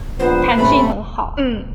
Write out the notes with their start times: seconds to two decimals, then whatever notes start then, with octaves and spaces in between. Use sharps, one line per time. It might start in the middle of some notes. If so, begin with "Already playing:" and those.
0.19 A#1 G#2 B3 B4 C5
0.58 G#2 C3 A3 C#4 B5